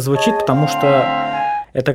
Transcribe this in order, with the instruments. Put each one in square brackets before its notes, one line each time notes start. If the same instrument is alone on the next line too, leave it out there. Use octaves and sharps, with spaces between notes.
[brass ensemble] G#4 D#5 [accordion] C#5 A5
[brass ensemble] A2 A3 C4 [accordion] D3 [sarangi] F5
[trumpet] E5
G#5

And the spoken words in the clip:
звучит, потому что это